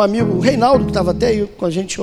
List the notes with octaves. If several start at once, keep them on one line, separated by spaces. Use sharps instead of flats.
B2 E3 G#3
D2 E3 G#3